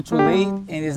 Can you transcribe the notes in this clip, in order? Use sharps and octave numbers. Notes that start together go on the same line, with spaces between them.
A#3
G4
A#3
G3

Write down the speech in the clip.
too late and it's